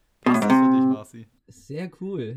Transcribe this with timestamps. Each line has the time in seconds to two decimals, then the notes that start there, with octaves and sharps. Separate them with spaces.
0.26 B2
0.34 A2
0.42 G#2
0.50 C3